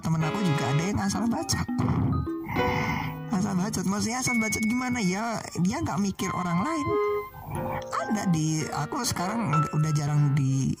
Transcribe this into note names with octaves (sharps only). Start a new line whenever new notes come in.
G#3 C#4 E4 G#4
G#6
C#4
G5
A#6
B3
D#3
C4
D#6
E4
D#3 C4 C#4 F#4 B4
C#7
C6
G#4
A#2 F4 C5 D5
C4 G#5 G6
A#3 A#4
F4 B4 C#5
E6
D3 G3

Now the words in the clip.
teman aku juga ada yang asal bacot. Asal asal bacot. Maksudnya asal bacot gimana? Ya dia nggak mikir orang lain ada di aku sekarang udah jarang di